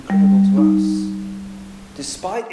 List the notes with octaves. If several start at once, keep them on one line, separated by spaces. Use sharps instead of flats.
G3
D#4